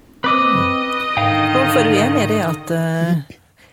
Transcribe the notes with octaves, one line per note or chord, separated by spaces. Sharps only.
C4 B4 D#5 D6 E6
G#2 D3 D#3 F5 G5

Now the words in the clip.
Mm. Rolf, er du enig i det at uh,